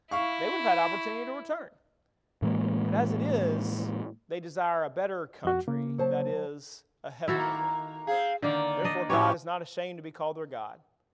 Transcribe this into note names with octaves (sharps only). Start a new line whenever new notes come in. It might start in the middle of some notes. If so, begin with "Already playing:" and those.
E4 F5 C#6
A2 E3 G#3 A#3
F2 F#4
C#3 A#3
F#3 C5 A5
D#3 A#3 E4 F#4 A4
C4 G#4 F5
D3 D#3 A#3 D5
D4 D#5
A2 C#4 F#4 G4 C#5 B5